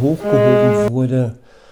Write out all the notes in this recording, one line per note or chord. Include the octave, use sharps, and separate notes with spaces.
G#3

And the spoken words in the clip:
hochgehoben wurde